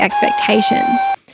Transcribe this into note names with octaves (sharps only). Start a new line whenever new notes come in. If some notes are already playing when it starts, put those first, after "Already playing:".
G#5
G5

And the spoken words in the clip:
expectations.